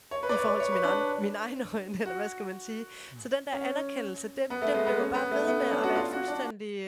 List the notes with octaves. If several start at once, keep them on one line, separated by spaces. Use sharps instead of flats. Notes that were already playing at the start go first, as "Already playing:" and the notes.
C#5
B4
D5
C#5
D5
C#5
B4
D4
F#4
C#4
B3
A3
G#3
B3
C#4
B3
A3
B3
C#4
D4
F#4
F4
F#4
D4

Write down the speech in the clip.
i forhold til min, an, min egen øjne, eller hvad skal man sige. Mm. Så den der anerkendelse, den, den blev jo bare ved med at være et fuldstændig